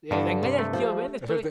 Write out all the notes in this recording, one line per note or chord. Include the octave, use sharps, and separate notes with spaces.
G2 D3
C3
A3
F3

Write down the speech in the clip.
eh, Engaña al tío Ben después de...